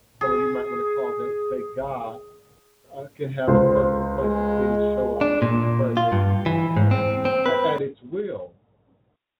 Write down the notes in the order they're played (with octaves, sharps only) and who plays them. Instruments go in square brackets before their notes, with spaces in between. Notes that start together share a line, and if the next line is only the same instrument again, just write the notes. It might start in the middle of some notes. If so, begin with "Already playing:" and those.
[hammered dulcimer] G#4
[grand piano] C#2 C5
[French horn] G#3
[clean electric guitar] D4
A#2
F4
G2
E3
G#2
C4
C4
B4